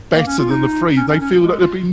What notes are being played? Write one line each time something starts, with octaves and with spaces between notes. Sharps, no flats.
A#3
C#4
F4
D#4
C#4
C#4
C#4
G#3
F4